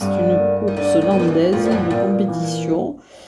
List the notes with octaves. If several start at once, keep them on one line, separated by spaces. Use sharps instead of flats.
D2 G2 D3
A#3
D#3
D2 D3 D4
D#2 D#3
D3
D#3 B3
E2 E3
F2 A#2 F3
G3
F#2 F#3
G2 A#2 G3
E3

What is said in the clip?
C'est une course landaise de compétition